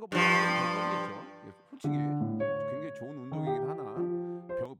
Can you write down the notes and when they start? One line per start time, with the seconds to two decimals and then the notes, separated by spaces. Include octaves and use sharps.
0.12 G2 F3
1.84 D3
2.21 A2
2.40 C#5
3.32 D#3
3.47 G4
3.96 F3
4.49 C5